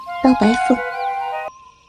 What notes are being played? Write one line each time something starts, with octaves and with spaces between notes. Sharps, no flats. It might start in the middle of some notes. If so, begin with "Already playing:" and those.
F5
G#5
F#5
F5
B4
G5
A#5
D#5